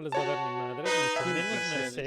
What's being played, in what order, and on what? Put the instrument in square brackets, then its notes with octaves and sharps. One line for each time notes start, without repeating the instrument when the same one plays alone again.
[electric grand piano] F#4 C#5 A5
[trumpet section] D#4 [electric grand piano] B4
[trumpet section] B4 G#5 [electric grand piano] E5